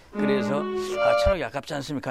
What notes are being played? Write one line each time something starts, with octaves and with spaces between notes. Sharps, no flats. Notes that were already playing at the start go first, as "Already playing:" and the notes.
G#3 D4
F#4
D5 F5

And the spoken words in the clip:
그래서, 아, 천억이 아깝지 않습니까?